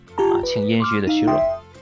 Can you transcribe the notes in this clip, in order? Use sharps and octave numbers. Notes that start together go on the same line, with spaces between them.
F4 G4 G5 A5 A#5
B4
C6 D6 F6
D#4 F5
E5 G5 C6 D#6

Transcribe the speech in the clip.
啊，清阴虚的虚热。